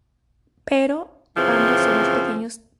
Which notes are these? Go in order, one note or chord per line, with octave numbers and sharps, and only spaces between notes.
F#2 C#3 E3 F3 C4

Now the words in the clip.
Pero cuando somos pequeños